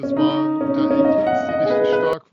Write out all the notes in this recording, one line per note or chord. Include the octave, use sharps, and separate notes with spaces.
C#4
D#4
C#4
D#4
C#4
D#5
F#5
D#5
G#4
B4
B4